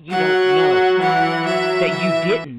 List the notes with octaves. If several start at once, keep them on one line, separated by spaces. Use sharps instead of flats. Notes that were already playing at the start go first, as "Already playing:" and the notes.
F#3 F#5
E3 F#5
F#3 E5
E3 E5